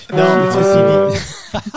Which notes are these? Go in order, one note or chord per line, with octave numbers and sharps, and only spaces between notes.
F#3
G3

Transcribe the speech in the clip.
Non, mais ceci dit,